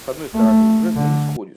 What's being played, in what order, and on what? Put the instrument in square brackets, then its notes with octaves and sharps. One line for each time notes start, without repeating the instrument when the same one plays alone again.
[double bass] A3
D3